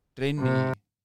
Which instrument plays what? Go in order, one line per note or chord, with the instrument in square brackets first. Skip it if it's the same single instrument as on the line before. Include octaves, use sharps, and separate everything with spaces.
[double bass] C3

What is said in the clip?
trenni